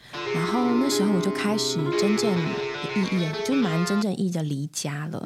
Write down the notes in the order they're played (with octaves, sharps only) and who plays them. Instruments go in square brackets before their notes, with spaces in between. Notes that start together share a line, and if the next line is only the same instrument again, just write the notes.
[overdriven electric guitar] D3 [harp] F4
[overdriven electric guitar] C3 [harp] G#4
[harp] F4
E4
D4
F4
G#4
E4
F4
[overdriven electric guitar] B2 [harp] G#4
[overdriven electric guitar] C3 [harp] A4
[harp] G#4
[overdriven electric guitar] C3 [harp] A4
[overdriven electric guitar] B2
[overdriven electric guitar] C3 [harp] A4
[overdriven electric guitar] D3
C3
D3
C3
B2
A3
[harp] A4
[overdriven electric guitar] A3 [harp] G#4
[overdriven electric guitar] E3
F3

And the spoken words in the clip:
然后那时候我就开始真正的意义的，就是蛮真正意义的离家了。